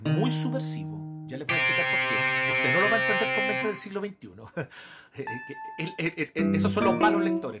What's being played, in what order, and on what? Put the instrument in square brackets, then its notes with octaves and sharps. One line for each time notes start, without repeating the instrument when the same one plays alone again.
[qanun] D#3
[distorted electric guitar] C4 G4
[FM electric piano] A5
G2 E3
A#2 D#4 D6
[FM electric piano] F#3 [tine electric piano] E4